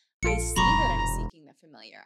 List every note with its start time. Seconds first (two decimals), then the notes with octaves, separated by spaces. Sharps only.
0.23 A#1 F4 A4 C#7 D7
0.56 E1 F#2 A#2 A#5 B5 C#6 D6